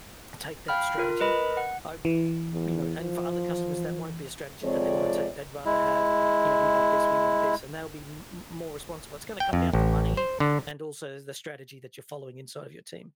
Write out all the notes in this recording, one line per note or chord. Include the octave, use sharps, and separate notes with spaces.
F5 G5 B5 F6
F4 A#4
A#4 B4 D#5 B5
F#5
E3
E2
F3
F2 C3 F3 G#3 C#5 D5
G#3 E4
G5
F2
A1
C5
D3